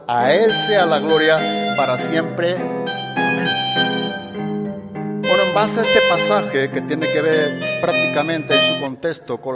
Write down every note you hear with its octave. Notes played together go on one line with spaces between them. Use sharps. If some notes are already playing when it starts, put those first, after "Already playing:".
G#3 B3 D#4
D#3 G5
G#3 B3 D#4
D#3 G5
G#3 B3 D#4 F5
C2
C3 F3 G#3 B3
C2
C3 F3 G#3 B3
C2 G5
C3 F3 G#3 B3 G#5
C2 G5
C3 F3 G#3 B3
G2
D#3 G#3
G2
D#3 G#3
G2 C5
D#3 G#3
G2 C5
D#3 G#3
C2
C3 F3
C2 C5
C3 F3 D5
C2 D#5
C3 F3 D#5
C2
C3 F3 D#5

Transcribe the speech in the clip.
A él sea la gloria para siempre. Amén. Bueno, en base a este pasaje que tiene que ver prácticamente en su contexto con